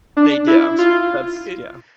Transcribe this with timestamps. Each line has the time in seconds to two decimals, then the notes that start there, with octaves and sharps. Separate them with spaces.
0.17 D4
0.47 E4
0.78 F4